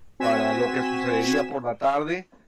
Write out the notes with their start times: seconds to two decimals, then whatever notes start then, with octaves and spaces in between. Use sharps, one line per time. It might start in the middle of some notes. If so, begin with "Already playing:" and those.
0.20 C4 F#4 G#5 G#6 B6 E7